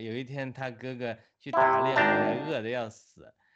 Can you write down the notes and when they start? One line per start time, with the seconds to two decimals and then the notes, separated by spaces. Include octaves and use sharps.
1.53 C3 E4
1.96 G#1 D4 G5 A5 A#5